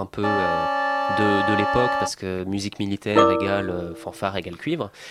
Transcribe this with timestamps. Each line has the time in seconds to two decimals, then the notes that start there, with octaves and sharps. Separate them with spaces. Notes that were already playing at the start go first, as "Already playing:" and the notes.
0.23 C#4 D5 A5
3.16 E4 A#4 D5 D6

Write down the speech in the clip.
un peu de, l'époque, parce que musique militaire égale euh, fanfare égale cuivre.